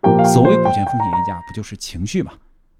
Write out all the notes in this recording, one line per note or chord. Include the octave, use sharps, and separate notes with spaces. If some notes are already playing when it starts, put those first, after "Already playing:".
A#2 F3 A#3 G4 G5
F5
G5
C5
G5
G5
A#5
A#5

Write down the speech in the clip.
所谓股权风险溢价，不就是情绪嘛？